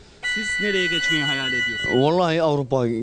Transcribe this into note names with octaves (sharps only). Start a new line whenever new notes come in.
F#6 B6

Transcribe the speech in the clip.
Siz nereye geçmeyi hayal ediyorsunuz? Vallahi Avrupa